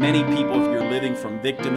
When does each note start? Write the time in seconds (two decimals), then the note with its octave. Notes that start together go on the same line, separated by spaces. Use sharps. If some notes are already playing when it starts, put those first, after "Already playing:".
0.01 C3 G3 A#3 D4
0.27 D4
0.54 D4
0.81 C4
1.59 F3 A#3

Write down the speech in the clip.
many people, if you're living from victim